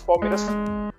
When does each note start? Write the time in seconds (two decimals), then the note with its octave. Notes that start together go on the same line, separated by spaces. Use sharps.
0.22 G#3
0.48 G#3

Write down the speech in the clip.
O Palmeiras